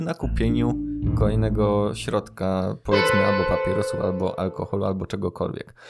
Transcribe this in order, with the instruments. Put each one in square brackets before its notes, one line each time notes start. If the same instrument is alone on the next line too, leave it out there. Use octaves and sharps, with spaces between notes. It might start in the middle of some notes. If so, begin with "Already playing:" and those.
[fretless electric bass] A1
D4
A#1 D#2 G#2
G#1 A2 A3
[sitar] A4 B4 C5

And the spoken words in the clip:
na kupieniu kolejnego środka, powiedzmy albo papierosów, albo alkoholu, albo czegokolwiek.